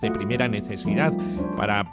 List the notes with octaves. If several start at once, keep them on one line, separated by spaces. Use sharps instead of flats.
A3 F4 F#4 D#5 F#5
F#3 B3
F3 G3 A3 A#3 C4 D#4
C#4 D4 C5 C#5